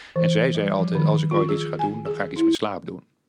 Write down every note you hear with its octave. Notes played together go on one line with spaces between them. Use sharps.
E3
G3
F3
D#3
F4
G#4
G#5
G#4
E4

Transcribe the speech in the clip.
en zij zei altijd, als ik ooit iets ga doen, dan ga ik iets met slaap doen.